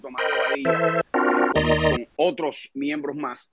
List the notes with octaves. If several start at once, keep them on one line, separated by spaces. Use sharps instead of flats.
A#4 C5 D#5 G5 B5
E3 A4 C5 E5
C4 D4 F4 F#4 A#4
D#2 D#3 D5 D#5 A#5 C6